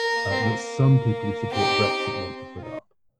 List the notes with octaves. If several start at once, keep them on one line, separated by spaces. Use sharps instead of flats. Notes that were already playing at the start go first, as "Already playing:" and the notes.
Already playing: A#4
A#3
C4
A#3
C4 G4
D#4
C4
D#4
C4
D#4
C4
D#4
C4
C4
F4
D#4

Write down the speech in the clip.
uh, that some people who support Brexit want to put up.